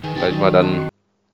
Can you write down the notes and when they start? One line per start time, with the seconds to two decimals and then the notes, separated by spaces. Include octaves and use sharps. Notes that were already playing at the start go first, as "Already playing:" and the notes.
0.04 D#3 G#4 B4 G#5
0.15 D#3 C4 G4 A6
0.31 D#3 F#3 D4
0.59 C4 F#4 A5
0.73 C6 C#6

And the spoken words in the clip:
vielleicht mal dann